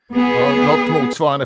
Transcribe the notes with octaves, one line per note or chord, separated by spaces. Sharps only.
B3 G#4